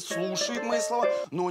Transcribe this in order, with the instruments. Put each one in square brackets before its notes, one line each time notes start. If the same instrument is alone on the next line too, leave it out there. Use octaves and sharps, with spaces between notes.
[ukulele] E4 C#5 D#5
D5
C#5
A4 C5 D5
C#5 D#5
F4 C5 D5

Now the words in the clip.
слушает мои слова, но